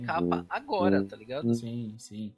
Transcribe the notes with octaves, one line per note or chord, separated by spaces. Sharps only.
F2
G2
A#2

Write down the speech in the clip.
de capa agora, tá ligado? Sim, sim.